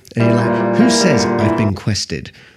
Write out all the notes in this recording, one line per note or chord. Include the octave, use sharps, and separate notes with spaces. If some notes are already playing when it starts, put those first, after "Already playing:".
E3 G3
A#2
F3
G3
E3 A#3
G3
D3
A#2
E3 E4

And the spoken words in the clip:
and you're like, "Who says I've been quested?"